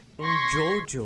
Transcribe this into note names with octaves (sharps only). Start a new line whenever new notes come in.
C6 C#6 G#6 A#6 B6